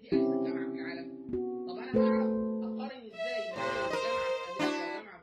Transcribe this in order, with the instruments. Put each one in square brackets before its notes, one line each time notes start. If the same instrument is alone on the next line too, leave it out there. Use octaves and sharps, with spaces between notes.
[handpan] C4 C#4 E4 G4
B3 F#4
A3 A4 B4 C5
[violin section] E5
[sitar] A2 C3 [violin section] C5
[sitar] A#4 D#5
D4 E4 F#4